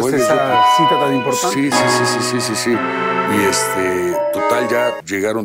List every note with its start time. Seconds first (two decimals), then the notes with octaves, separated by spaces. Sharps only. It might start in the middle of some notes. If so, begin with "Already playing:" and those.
0.18 D#5
0.49 F#5 B5
0.88 B4
1.72 B2 C#4 D#4 G#4 D#5
2.73 C3 F#3 C4 A4 E5
3.33 B4
4.11 E4 D5 A#5
4.36 D#4 G#4
4.58 C#5
4.77 A#5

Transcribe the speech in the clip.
juegues, esa yo- cita tan importante. Sí, sí, sí, sí, sí, sí, sí. Y este, total, ya llegaron